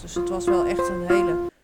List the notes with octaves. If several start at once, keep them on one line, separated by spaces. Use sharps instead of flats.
F4
F4
C5
F4 F5